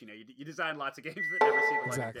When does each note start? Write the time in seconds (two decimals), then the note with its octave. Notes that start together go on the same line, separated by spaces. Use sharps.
1.18 B6
1.41 A4 D5 A5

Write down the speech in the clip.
You know, you, you design lots of games that never see the light exactly.